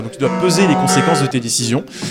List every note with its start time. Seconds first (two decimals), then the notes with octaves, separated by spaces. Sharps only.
0.22 A#2 E3 F#3
0.55 B2 F3 G#3 F#5
0.87 G3 A4 A#4